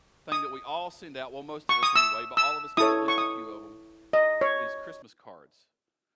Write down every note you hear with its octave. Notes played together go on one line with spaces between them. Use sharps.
D#6
C#6
D#6
E6
E6
E4 A4 C#5 D#6
C#6
D#6
D#5
C#5